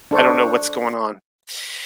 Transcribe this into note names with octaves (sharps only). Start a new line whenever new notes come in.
D4 A4 C5 C#6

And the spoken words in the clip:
I don't know what's going on.